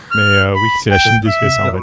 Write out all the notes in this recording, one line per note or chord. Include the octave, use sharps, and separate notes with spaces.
F6
B5
G5
E5